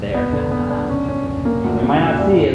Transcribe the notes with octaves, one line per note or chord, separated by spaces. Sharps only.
B3
D3
B3
D4
C#4
C#4
C#4
A#3
D2
C#3
D2
G3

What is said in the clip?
there. We might not see it.